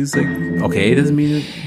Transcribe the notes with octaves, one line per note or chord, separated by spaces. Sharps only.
F2 A#6
E3
F2
A3
F2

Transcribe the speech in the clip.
It's like okay, it doesn't mean